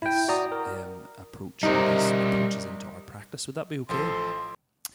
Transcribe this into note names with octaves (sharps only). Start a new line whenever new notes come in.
E4 G5
F#4 D5 A#5 D#6
A#4
C3 G3 D#4 A#4
A1 F3 A4 C6